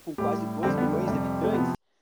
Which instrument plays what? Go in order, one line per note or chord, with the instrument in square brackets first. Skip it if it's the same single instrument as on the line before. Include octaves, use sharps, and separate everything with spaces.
[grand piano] A2 G3 G4
F2 D3 G3 C4
B3
A3
F2 C3 G3
A3
C3 F3 B3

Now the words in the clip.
com quase 2 milhões de habitantes,